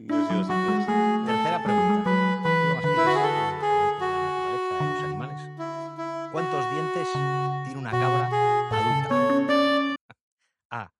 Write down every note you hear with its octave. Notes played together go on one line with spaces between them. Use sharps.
D4 E4
F#3
F#3 F#4
G#3
A3 G#4
A4
G#3 G#4
F#3
G#3
F#3 B4
E3 B4
D3 B4
E4
F#4
G#4
A4
G#4
F#4
D3
E4
E4
F#4
C#3
B2 F#4
G#4
A2 A4
C#3
B3 C#5
C#4
C#4 D5